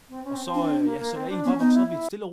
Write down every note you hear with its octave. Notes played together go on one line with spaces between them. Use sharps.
C4
C#4
C4
C4
D4
A#3
A#3
C4
D4
B3 C#4
B3 D#4
E4
E4